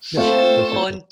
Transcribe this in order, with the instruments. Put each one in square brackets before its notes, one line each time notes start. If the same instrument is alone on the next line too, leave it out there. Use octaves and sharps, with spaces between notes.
[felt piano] A3 [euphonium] C4 [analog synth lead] F4 [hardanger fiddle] A4 C5